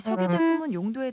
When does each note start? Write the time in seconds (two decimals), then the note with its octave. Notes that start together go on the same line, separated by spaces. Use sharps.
0.06 A3
0.17 F#3
0.27 F3
0.38 E4